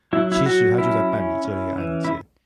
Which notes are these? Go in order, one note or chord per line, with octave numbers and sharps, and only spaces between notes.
F#3 E4
E4
F#3 F#4
C#4 E4
C#4
C#4
E3
E4